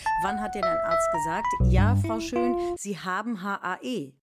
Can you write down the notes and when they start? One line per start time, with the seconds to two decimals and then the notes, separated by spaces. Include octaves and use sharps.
0.06 A5
0.28 F#5
0.63 E5
0.91 E5
1.14 A#5
1.45 B5
1.60 B1
1.78 G2
2.04 E4
2.36 F4